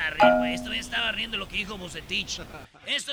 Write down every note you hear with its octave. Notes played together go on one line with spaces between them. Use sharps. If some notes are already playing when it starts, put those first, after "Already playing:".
B3 D#5 G#5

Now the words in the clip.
a rir, güey. Este güey estaba riendo lo que dijo Bucetich. Esto